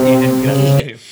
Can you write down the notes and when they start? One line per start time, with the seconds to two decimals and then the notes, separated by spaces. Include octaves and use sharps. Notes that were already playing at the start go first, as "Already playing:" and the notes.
Already playing: C3
0.40 C#3